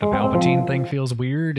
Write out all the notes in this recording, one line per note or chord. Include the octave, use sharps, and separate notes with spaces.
G#3
C4
C4
F3